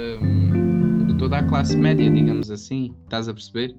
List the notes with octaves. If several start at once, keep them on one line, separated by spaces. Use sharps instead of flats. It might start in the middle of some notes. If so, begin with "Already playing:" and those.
G2 D3 F3 C4
F3 A3 C4 F4
D3 F3 A3
F2 D3 F3
F2 D#3 A3 C4
D#3 A#3 D4 G4
D#3 A3 D4 F4